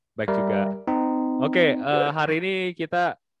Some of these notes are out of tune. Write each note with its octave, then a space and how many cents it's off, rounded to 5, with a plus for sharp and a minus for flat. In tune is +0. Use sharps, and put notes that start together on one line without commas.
G3 +0 A#4 +0 E5 +0
C4 -25 D#4 -10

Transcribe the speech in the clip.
Baik juga. Oke, uh, hari ini kita